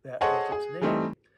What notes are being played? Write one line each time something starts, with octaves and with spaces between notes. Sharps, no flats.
G#4 A4 C5 C#5 D#5 F#5
G#4
E3 G3 A3 C4 D#4